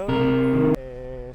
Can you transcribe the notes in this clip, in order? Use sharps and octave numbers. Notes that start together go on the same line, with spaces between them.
C3 A#4
D#3